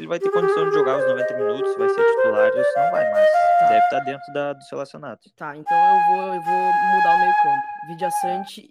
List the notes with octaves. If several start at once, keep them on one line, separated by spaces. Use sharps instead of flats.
G4
G#4
G4
G#4
G4
G#4
G4
D5
C5
D#5
G#4
G4
G4
A#4
C5
C5
D5
F5
D#5
D#5
F5
G#5
G#5
G#5
G#5
G5